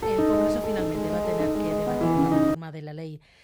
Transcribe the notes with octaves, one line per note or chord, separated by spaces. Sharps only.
A4
D#4
G#3
G#3
A4
D#4
G#3
G#3
A4
D#4
G#3
G#3
B3
E3
C#3
D#4